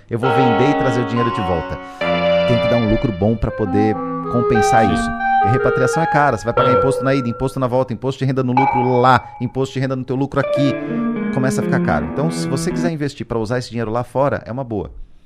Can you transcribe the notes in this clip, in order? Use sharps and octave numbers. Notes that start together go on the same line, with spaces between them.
G#3 C#4 A#4 F#5 G5 A#5 E6 F6
F#3 C#4 F#4 C6
F2 B4 D5 E5 F5
C5
C4
E3
G#4
G5
A#3
G5
G#4
A#4
G#5
B4
G#5
D5
E4
D3
A#3
G#3
F3
A#2
E2
E3
B2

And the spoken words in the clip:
eu vou vender e trazer o dinheiro de volta. Tem que dar um lucro bom para poder compensar Sim. isso. Porque repatriação é cara, você vai pagar Aham. imposto na ida, imposto na volta, imposto de renda no lucro lá, imposto de renda no teu lucro aqui. Começa a ficar caro. Então, se você quiser investir para usar esse dinheiro lá fora, é uma boa.